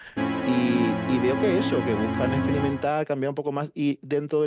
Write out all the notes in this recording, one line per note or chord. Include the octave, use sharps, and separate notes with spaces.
F2 A2 C4 C#4 G#5 B5